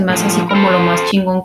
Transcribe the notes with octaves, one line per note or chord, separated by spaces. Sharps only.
A2 F3
A#4
A4 C5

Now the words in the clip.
me hace así como lo más chingón